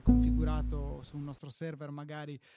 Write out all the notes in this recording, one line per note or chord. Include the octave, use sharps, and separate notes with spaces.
A1 B3